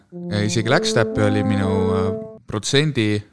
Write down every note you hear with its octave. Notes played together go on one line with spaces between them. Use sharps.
F3
A3
C4
A3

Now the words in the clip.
isegi läks täppi, oli minu protsendi